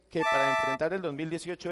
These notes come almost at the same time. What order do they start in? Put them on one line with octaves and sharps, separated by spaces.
A5 D6 E5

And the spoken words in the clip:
que para enfrentar el 2018